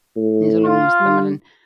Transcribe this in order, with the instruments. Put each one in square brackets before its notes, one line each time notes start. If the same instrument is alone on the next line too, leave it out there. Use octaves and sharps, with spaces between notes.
[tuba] A2
[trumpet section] F4
[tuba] G3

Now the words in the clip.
Niin se oli mun mielestä tämmöinen